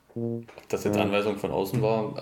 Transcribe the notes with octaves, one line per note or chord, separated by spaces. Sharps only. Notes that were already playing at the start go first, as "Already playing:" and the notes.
A#2
G#2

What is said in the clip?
das jetzt Anweisung von außen war.